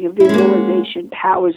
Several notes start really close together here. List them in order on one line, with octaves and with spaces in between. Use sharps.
E4 C#4 G#3 A#3 F#4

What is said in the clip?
your visualization powers